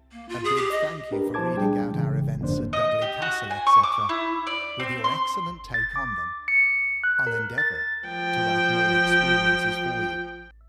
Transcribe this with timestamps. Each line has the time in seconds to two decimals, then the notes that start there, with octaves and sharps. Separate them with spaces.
0.12 A#3
0.29 F4
0.44 G#4
0.57 G4
0.71 D#5
1.11 D4 G4 A#4 B4
1.34 F3 E4 C5 A5 D6 G#6
1.57 G3 D4 G#4 G5
1.90 C#3 E3 G#3
2.41 F2 G#2 D3 A#3 D4 C5
2.73 D#5
3.02 G4
3.22 F#4
3.51 G#5
3.67 C#6
3.83 D6
4.09 E4
4.47 D5
4.80 C4
5.04 C6
5.74 A6
5.96 D6
6.48 C#7
7.04 F#6
7.27 A#4
7.58 A6
8.08 F3 G5